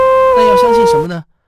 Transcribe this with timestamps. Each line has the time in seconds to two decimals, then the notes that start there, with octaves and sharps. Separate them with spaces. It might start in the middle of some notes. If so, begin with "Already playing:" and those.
Already playing: C5
0.33 B4
0.67 A#4